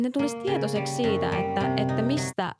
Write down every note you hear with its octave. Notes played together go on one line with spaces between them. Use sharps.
A#3
C#3
G3
F#2
G3
C3
D#4
F#3